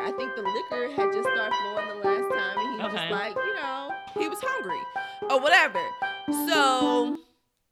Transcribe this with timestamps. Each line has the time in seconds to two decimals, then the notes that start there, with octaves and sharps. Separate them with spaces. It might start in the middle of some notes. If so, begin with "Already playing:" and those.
Already playing: G4
0.18 C5
0.45 B5
0.72 D#5
0.98 G4
1.25 C5
1.51 B5
1.77 D#5
2.04 G4
2.30 C5
2.57 B5
2.84 D#5
3.11 G#4
3.36 C5
3.63 B5
3.89 G5
4.16 G#4
4.43 C5
4.69 B5
4.96 G5
5.22 G#4
5.48 C5
5.75 B5
6.02 G5
6.28 D4
6.55 G#4
6.81 D4